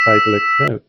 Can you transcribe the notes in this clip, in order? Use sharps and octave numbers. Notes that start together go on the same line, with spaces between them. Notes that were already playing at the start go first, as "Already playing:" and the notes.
Already playing: E6 B6 E7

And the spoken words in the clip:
feitelijk